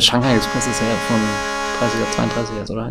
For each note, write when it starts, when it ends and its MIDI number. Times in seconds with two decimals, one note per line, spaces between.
0.21 2.70 56
0.21 2.70 61